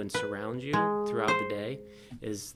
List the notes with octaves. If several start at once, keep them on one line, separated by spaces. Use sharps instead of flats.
B4
G#3
C5